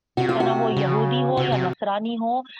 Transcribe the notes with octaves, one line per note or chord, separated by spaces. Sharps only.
C3 F#4
F4
F#4
C#3
C3 F#4
C3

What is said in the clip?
ہے نا وہ یہودی ہو یا نصرانی ہو